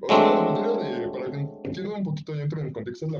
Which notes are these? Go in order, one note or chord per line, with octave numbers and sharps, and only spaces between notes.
F#3 G#3 A3 C4 D4